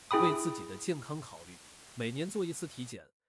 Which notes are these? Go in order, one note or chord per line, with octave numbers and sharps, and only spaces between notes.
E4 G#4 G5 B5 D#6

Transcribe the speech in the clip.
为自己的健康考虑。每年做一次体检，